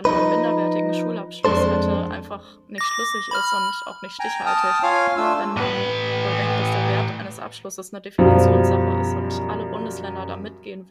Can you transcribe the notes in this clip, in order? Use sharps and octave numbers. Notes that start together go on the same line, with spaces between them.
F3 D#4 B4
F2 G#3 D4 A4 C5
D6 A#6
B5 F6
G5 G#5 A#5
G5 A5 D#6 F6
F4 C#5 F5 G#5 F6
A3 D4 F4 E6
A2 B4
F#2 B2 F3 G3